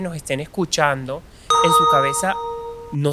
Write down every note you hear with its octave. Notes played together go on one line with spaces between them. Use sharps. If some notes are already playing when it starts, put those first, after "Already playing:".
A#4 A#5 D#6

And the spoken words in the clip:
nos estén escuchando, en su cabeza no